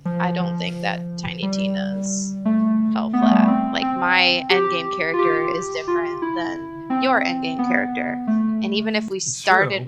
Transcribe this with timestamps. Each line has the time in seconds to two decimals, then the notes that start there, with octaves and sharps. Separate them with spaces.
0.05 F3
0.40 F3
1.42 G3
2.45 A3
3.13 B3
3.22 A3
3.31 G3
3.40 A3
3.48 C4
3.82 C4
4.50 G4
5.14 F4
5.19 G4
5.88 F4
6.22 E4
6.90 C4
7.59 B3
8.27 A3